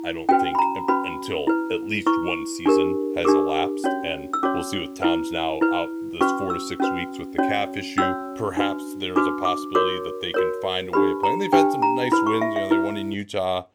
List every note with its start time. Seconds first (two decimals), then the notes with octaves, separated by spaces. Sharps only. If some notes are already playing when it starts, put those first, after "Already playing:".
Already playing: E4
0.29 C#4 F#4 B4 G5
0.55 B5
0.59 A#5
0.88 C#4 F#4 B4 B5
1.47 E4 B4
2.07 E4 B4 C#6
2.66 D4 G4 A#4
3.25 D4 G4 A#4 D6
3.84 C#4 F#4 C#5
4.33 E6
4.43 C#4 F#4 C#5 D6
5.02 E4 B4
5.61 E4 B4
6.21 C#4 F#4 B4 C#6
6.50 E6
6.80 C#4 F#4 B4
7.38 C#4 F#4 C#5
7.98 C#4 F#4 C#5 E6
8.57 D4 F#4 B4
9.16 D4 F#4 B4 D6
9.45 D6
9.75 F#4 A#4 C#5 D6
10.34 F#4 A#4 C#5
10.93 D4 G4 B4 B5
11.23 A#5
11.53 D4 G4 B4 G5
11.82 A#5
12.12 E4 B4 B5
12.27 C#6
12.41 E5
12.56 E5
12.71 E4 B4